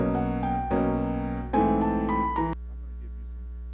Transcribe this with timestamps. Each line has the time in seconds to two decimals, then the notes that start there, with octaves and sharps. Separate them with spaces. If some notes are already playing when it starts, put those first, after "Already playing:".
Already playing: B2 F#3 A#3 C#4
0.15 F#5
0.43 G5
0.70 B2 F#3 A#3 C#4
1.53 G#2 E3 A3 C4 G#5
1.81 A5
2.09 B5
2.36 E3 A#5